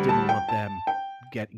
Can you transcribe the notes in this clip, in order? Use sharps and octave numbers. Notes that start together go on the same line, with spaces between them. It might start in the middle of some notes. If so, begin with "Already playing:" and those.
Already playing: D2 G3
A5
G5
A5
G5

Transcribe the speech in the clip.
didn't want them get